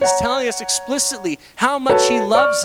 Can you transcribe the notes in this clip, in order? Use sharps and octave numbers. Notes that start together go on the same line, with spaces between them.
C#5 F#5 A#5
F#4 A4 B4 C#5 A5
D5 C#6 F6